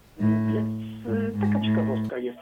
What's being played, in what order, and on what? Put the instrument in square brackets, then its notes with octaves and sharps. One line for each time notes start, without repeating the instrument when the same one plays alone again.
[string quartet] A2
G#2
G#2
A2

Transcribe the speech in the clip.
Mm, Więc y, taka ciekawostka jest.